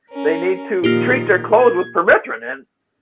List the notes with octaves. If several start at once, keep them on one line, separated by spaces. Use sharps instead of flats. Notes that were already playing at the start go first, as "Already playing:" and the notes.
C#4 A#4
A#2 D#3 F3 A#3 F4 G4
G#6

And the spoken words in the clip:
they need to treat their clothes with permethrin, and